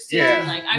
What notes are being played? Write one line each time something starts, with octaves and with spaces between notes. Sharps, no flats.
E4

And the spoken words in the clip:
City. Yeah, like I